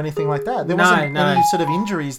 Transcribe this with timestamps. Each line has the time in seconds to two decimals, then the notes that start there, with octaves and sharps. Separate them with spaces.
0.17 G#4
1.03 C7
1.36 G#5
1.67 B5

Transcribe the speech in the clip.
anything like that. There No, wasn't no. any sort of injuries